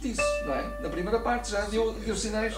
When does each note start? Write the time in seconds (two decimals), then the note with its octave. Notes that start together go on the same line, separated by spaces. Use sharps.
0.18 D5 E7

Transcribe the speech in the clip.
disso, não é? Na primeira parte já deu, deu sinais.